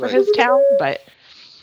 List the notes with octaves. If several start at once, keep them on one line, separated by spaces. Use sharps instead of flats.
G4
G#4
A#4
C#5